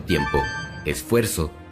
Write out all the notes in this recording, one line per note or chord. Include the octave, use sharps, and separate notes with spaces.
G6
A5
D6
A5
G6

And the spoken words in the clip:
tiempo, esfuerzo